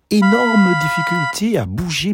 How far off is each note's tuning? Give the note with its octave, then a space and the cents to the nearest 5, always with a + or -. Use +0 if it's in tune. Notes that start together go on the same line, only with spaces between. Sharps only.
F5 +0 B5 +0